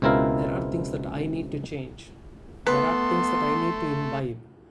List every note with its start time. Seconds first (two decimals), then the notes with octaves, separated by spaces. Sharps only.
0.02 C#2 B2 C4 E4 A#4 F5
2.67 A3 B3 B4 C6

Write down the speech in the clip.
there are things that I need to change. There are things that I need to imbibe.